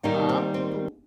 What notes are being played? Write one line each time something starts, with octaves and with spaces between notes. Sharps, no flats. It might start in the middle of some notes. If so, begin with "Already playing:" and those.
D#3 G3 A#3 D#4
C4
C4